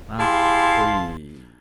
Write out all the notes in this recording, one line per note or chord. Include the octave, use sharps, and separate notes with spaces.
E4 G4 G#4 F5 A5 C6